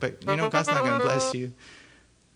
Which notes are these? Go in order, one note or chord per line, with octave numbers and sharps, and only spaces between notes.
G3
A3
D4
D4
C#4
C4
C#4
B3
C4